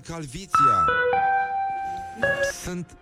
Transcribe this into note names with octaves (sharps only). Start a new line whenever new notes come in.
E6
B4
G5
C#5